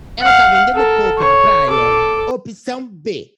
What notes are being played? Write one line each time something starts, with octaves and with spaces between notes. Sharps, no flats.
F5 F#5
A4 A#4
C#5
A4 D6